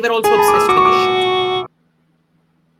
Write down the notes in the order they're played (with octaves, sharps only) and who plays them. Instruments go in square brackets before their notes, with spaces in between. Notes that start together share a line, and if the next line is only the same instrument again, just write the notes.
[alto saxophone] G#4 [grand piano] G#5
[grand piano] B5
A5
D6
E6
[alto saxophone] F#4 [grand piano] D6
[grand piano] C#6
D6